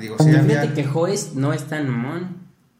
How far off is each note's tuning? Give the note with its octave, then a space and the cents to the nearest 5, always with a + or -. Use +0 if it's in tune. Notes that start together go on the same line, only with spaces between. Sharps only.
D#3 -25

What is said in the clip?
Digo, Fíjate había- que Hoest no es tan mamón.